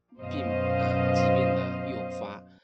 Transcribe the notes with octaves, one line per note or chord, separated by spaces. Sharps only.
F#2 B2 C5 D#5 F5